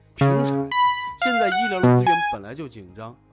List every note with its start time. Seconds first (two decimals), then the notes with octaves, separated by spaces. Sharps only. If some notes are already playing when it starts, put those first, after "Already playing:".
0.21 C#3
0.72 B5
1.22 F5
1.52 F#5
1.83 B2
2.07 G#5